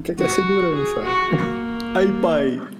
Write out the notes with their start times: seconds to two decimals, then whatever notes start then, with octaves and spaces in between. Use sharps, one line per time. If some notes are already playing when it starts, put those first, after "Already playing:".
0.18 F#4
0.74 G#4
1.02 F#4
1.30 A#3